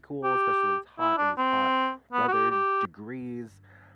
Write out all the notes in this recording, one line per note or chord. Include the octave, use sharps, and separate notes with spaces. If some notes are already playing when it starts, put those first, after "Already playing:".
G4
E4
D4
C4
B3
F#4
G4
G4